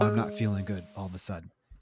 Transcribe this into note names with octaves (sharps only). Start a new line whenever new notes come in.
G#3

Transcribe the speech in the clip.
I'm not feeling good all of a sudden.